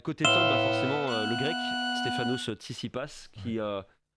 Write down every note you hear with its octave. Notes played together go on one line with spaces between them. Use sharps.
A2 B3 E5 F5 C6 E7 G7
B3 F#6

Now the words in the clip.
Côté top, bah forcément le grec, Stefanos Tsitsipas, qui euh,